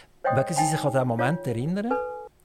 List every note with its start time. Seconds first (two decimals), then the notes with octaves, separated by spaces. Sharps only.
0.24 C5 C#5 D#5 G5 C6 D#6
0.56 D#4 G5 G#5 B5
1.19 F4 C#5
1.91 A4 B4 G#5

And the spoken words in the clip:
Mögen Sie sich an den Moment erinnern,